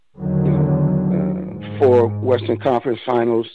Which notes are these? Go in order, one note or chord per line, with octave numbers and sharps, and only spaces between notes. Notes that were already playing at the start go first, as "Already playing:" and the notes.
E2 D3 D#3 F#3
G#2